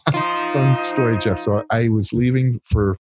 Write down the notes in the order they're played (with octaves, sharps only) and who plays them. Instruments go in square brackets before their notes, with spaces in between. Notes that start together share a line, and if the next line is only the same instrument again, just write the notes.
[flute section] D#4 [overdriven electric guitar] F4 C5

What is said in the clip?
Fun story, Jeff. So I was leaving for